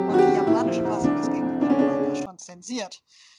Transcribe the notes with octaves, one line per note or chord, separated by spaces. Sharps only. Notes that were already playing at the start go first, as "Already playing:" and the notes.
Already playing: F2 F#3 G4
D#2 F#4
G4
C#3
A#2 E4
F3
C2
E3 D4
F2
F2
D2 D4
C#4
C#3 D4
C#3